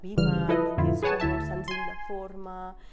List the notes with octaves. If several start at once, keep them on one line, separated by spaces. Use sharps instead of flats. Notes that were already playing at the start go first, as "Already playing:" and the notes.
G1 C#3 E3 G3 F6
F3 E4 A4 B4 D#5
F2 A2 D3 E4 F4
G#4 B4 C#5 F#5 G#5 A5
D2 E4 E5 A5
G#5 C6